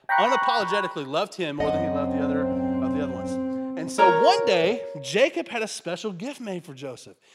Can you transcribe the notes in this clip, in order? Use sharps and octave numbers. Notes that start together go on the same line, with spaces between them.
G5 A#5 B5 C#6 F#6
F#2 C4 D#5 F#5
A#4 C#5 A#5